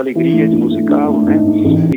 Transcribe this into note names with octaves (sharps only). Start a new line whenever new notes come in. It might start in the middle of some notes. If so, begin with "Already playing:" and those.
E3
A3
D4
A3
D4
A3
G#2
D4
A1